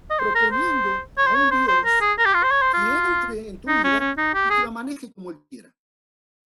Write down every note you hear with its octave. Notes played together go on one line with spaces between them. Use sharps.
D#5
C5
A#4
C5
C#5
C5
C#5
C5
C5
A#4
G#4
A#4
G4
F4
C5
C#5
C5
F4
D#4
C#4
C#4
D#4
G4
G#4